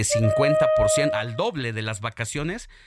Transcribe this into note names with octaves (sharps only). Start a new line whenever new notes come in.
D5
D#5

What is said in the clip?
50% al doble de las vacaciones,